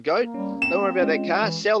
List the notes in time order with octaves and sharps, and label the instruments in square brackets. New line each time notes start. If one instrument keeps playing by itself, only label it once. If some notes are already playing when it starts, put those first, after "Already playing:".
[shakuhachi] A#3
[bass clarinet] G3 [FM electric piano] C#4
[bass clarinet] C4 [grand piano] E7
[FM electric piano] G#3 C#4 F4 [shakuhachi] D#5
[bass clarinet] E3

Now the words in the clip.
goat. Don't worry about that car. Sell